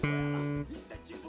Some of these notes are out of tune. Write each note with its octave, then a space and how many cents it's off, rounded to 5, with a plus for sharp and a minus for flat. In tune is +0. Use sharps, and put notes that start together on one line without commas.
D3 -25